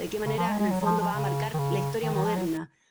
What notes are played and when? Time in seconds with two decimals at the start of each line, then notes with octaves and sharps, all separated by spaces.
0.26 C#3
0.37 F3
0.48 G#3
0.59 G#3
0.70 F#3
0.81 F#3
0.85 F3
1.00 F3
1.14 C#3
1.54 D#3
1.59 C#3
2.03 D#3
2.14 D#3
2.25 F3
2.36 F#3